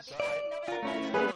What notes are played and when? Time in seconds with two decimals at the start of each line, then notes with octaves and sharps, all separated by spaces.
0.20 D5
0.68 F4 A#4
0.83 A3 C#4 E4
1.14 G3 A#3 B3 G#4 B4